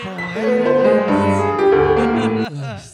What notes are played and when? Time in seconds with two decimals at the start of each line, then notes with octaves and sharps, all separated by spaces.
0.18 B6
0.35 A3
0.46 B3
0.65 C5
0.84 G#3
1.08 G2
1.38 G#4
1.59 G4
1.72 D2
1.96 A#3
2.14 A2